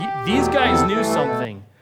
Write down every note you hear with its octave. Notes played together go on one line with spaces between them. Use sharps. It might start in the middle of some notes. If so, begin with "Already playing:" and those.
Already playing: G4
E2 B2 F#3 A3
E2 C3 G3 A4
G2 E3 A3 A4
A4
B4
B2 A3 A4